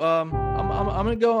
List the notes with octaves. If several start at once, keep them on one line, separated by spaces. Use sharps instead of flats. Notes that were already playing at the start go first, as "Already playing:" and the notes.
A#1 G#2 C#3 G4